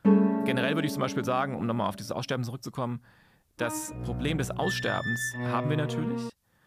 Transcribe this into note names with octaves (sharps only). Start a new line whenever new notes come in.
G3 A3 C#4 G#4 A4
D#4
B1
A6
B2
A#3